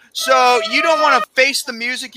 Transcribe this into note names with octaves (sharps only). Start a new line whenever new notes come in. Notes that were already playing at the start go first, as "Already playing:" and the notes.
E5
D#5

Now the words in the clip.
So you don't want to face the music.